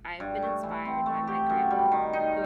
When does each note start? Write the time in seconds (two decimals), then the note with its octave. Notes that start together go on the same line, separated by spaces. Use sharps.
0.20 G2
0.43 A3
0.63 E3
0.85 C4
1.06 A3
1.27 G4
1.50 F#2
1.71 G3
1.92 D#3
2.13 D#4